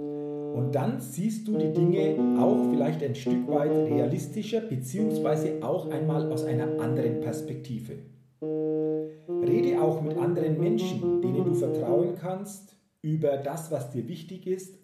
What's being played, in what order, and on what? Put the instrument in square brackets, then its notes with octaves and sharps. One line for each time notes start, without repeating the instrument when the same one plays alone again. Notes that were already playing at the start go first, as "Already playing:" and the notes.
Already playing: [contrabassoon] D3
D#3
F3
D#3
B2
B2
D3
D#3
D3
D#3
D#3
D#3
F3
D#3
F3
D#3
F3
F#3
F3
F#3
F#3
F3
D#3
F3